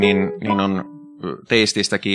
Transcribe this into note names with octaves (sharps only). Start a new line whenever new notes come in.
G#4 B4
D4 B5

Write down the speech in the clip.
niin, niin on teististäkin